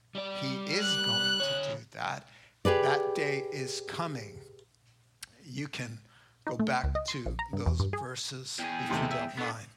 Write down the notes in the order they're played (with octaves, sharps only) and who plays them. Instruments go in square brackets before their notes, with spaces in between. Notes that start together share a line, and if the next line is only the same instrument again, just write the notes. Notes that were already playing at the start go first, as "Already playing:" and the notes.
[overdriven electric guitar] G3 D5
[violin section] F#6
[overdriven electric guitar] D3 C#5
[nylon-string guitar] G4 G#4 B4 D5
[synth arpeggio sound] D#4
A3
C#2
D#5
C6
A#1
A#5
G2
E2
G2
G#4
[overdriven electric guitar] E2 G#4 [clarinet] G5
[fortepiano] D#2 C3 A3
E5
[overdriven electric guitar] B3 D4 [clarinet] A4